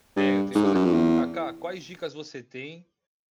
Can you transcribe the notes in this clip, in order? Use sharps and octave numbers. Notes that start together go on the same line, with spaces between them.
G2
G#2
G2
F#2
F2
E2